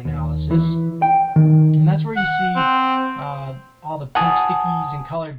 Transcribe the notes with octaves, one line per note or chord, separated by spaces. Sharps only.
D#2
E3
G5
D#3
F#5
C4
F#5 G#5 A5 D#6